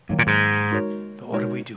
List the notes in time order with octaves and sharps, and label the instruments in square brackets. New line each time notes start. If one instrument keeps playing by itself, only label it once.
[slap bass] G#2 [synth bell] D#3 F#3 A#3
[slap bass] A#2
G#2
[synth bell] G#3 D#4 F#4 A#4 C#5
G#3 D#4 F#4 A#4 C#5